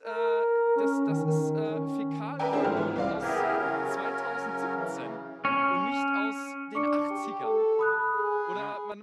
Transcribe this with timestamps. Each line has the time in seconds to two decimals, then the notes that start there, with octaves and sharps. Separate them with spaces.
0.03 A#4
0.76 C#4
1.08 D#3
1.24 D#3
1.70 C#4
2.39 A#4 B4 D5 E5 G5 G#5
2.53 C4 D4 E4 G4 G#4 C5
2.64 G#2 F3 A3 F6
2.77 E3 B3
2.96 C2 C4 D5 F5
3.20 B3 E4 G4 G#4 A#4
3.57 C#3 F#3 C#4 A#4
4.75 C#3 E3
5.45 C#4
6.75 D4 C#6 D6 C#7
7.11 G4
7.43 A4
7.79 B5 D#6 F#6
8.15 G#4